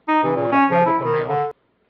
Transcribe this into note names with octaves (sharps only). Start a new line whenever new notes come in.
D#4
E3
A#2
C#4
F3
E4
D#3
D3